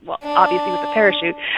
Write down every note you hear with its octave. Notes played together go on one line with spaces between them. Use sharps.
D4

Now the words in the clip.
Well, obviously with the parachute,